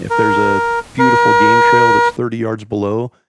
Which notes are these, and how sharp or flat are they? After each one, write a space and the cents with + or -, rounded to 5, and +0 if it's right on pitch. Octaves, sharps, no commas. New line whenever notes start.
A#4 +5
A#4 +35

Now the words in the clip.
If there's a beautiful game trail that's thirty yards below,